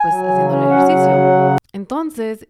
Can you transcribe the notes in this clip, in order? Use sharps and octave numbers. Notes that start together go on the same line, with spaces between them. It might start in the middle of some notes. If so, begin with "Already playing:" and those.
Already playing: G#5
F#3
C#3
C#4
F#3 F#5
C#3
F#3
C#3